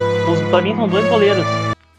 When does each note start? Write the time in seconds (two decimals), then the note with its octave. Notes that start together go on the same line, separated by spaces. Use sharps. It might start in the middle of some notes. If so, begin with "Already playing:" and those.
Already playing: G#2 F3 B4
0.91 C#5
1.28 A2 E3 D5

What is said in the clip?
Os, pra mim são dois goleiros.